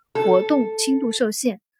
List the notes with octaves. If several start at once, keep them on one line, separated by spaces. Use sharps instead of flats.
A4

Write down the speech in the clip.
活动轻度受限。